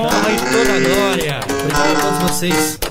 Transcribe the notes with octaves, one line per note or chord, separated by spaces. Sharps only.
G#2
A2
A#2
B2
C3
C#3
D3
D#3
D3
D#3